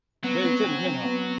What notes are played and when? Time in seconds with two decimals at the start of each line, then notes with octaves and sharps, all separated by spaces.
0.24 F#3 B3
0.44 B3
0.64 C4
0.84 C4
1.04 B3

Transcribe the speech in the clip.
所以这里面哈，